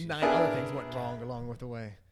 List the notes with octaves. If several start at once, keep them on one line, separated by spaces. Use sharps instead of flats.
B3 D4 E4 G#4 A#4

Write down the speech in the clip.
loose. nine other oh, things Oh, went wrong along with the way.